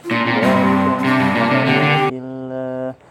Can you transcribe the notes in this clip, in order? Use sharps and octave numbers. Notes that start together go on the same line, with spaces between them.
F4
A#2 D4
A#2 C4
G2 C4
C4
C3 D4
G2
A#2
C3
D3 G4
D3